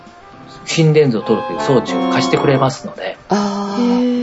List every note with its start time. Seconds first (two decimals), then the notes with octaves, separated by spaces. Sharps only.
1.21 C5 G#5
1.56 D2 A3
1.88 F#3 C4 F4 C#6
2.30 C2 G2 G#4